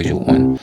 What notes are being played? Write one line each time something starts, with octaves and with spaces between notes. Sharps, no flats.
B1 B2
C2 C3